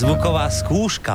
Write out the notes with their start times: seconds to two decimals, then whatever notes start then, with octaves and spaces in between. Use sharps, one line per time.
0.03 D2 G2 D#5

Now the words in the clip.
Zvuková skúška.